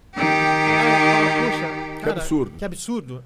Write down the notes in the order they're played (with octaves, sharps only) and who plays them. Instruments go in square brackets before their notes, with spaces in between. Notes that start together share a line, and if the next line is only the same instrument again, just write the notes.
[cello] D#3 G4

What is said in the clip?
pra falar, poxa, Que cara, absurdo. Que absurdo.